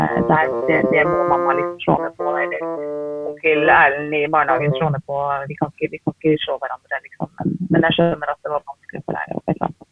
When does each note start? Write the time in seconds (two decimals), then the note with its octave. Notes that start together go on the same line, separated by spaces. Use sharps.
0.10 A#2
0.41 C3
0.52 A#2
0.62 C3
0.72 C3
0.83 C3
0.94 D3
1.04 F3
1.98 E3
2.19 F3
2.61 E3
2.77 D3
3.55 D3
3.66 F3
4.49 E3
4.59 D3
4.71 C3